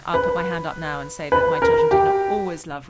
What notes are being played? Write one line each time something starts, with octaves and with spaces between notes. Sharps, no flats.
B4
B4
A#4
G4